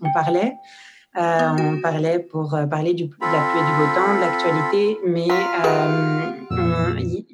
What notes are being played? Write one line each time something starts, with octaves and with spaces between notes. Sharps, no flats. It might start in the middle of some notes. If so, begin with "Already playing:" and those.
G5
B3
F#4
C4 F4 A4 B5
F#3 F4 F5 A#5 C6 B6
G4 G#4 B4 E5 F#5
F2 A#2 E6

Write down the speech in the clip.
On parlait, euh, on parlait pour euh, parler du, de la pluie et du beau temps, de l'actualité, mais euh, on,